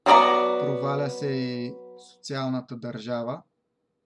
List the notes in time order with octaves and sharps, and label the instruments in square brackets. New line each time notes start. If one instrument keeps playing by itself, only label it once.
[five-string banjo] F#3 B3 A#4 D5 A#5